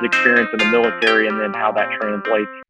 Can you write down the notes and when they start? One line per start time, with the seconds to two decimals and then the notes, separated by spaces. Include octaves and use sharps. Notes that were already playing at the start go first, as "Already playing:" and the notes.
Already playing: F3
0.12 C4 D#4 C5
0.36 D#4
0.59 F3 F4 F5
0.84 C4
1.02 G#5
1.07 C4 G4 G5
1.30 G3
1.54 A#2
1.78 C4
2.02 G3
2.25 C4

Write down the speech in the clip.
experience in the military and then how that translates